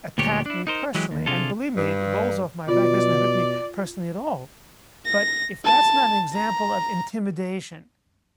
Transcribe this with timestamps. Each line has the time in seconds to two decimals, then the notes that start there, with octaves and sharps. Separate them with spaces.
0.18 D2 A#2 B3 G4 C#5
0.46 D4 E4
0.67 D#4 A#4 C5
0.95 E3 F#3 G#3 G4
1.11 D#2
1.26 C3 D4 F4 G#4 A4
1.77 G2
2.68 B2 F4 D5
5.06 A#6
5.65 A5
6.34 A#5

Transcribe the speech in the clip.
attacked me personally. And believe me, it rolls off my back, doesn't hurt me personally at all. But if that's not an example of intimidation,